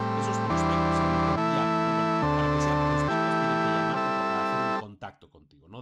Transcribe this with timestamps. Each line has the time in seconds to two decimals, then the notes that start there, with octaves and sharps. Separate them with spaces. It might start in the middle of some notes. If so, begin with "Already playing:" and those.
Already playing: A2 G3 C4
0.50 E2 E3 G3 D4 C5
1.36 E3 A3 E4
2.22 D2 D3 C4 A4
3.08 E3 A3 E4 G4
3.94 G3 C4 E4 A4 E5